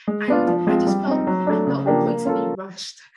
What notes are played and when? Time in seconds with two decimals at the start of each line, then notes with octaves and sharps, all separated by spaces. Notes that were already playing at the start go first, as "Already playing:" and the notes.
0.08 G#3
0.28 B3 D4 F4
0.48 F3
0.67 G#3 C4 F4
0.87 G3
1.07 C4 D#4
1.27 F#3
1.47 A3 D4
1.67 C#3
1.86 F3 A#3 D4 G4
2.06 A#3
2.25 C#4 F4 A4